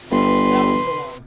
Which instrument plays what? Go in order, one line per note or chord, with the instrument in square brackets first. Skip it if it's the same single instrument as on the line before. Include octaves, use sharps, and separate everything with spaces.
[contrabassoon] G1 [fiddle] B4 C6